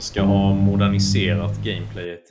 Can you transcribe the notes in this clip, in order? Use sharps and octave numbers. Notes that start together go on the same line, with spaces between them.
G#1 G2